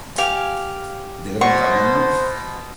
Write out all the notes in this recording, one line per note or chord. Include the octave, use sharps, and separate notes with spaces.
G4 F5 G#5
B2 C5 F#5 C#6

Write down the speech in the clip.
de gran tamaño